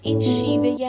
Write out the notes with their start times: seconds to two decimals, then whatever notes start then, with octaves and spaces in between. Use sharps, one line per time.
0.05 A2
0.26 B3
0.47 D4